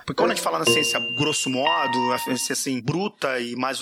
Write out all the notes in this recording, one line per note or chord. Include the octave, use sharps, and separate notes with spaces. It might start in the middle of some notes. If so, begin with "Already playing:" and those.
F3 D4 B4
A#2 F7
A#5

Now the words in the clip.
Porque quando a gente fala na ciência grosso modo, a ciência assim, bruta e mais